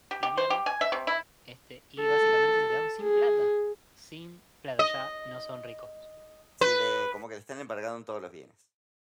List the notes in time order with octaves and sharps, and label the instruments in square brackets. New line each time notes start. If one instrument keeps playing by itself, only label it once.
[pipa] G4
G4
C5
G4
G#5
E5
C3
E4
[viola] A4
G#4
[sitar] D#5
B4